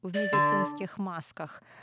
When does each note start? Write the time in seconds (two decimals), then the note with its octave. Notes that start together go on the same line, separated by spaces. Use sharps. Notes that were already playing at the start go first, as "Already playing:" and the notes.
0.14 D5
0.33 D3